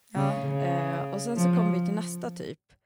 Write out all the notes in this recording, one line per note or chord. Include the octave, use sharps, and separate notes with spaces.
C#3
C#3
F3